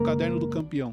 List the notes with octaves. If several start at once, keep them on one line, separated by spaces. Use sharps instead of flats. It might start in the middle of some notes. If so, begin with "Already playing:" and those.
Already playing: F#2 C#3 G#3 A#3 A#4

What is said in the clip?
caderno do campeão.